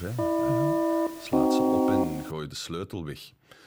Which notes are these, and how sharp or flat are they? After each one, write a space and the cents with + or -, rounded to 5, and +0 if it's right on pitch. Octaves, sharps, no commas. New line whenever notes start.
E4 +0 D5 +35
C4 +0 D#4 +0 F#4 +25